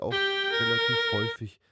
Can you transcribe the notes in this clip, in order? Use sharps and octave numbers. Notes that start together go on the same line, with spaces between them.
G4 G5
A#4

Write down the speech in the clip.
auch relativ häufig